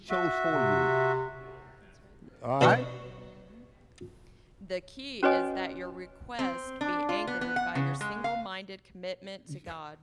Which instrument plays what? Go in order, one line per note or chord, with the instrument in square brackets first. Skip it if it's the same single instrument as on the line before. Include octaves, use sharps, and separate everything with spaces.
[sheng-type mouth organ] F#4 E5
[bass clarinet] C3
[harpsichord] B2 D4 B4 D#5 C#6
[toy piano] C#4 F#4 B4 C#5 D#5 G#5
[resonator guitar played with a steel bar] C4
D4
F4
B3
B3
F#5
C#3
G#3
F5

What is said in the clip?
chose for you. All right? Mm-hmm. the key is that your request be anchored by your single minded commitment to God.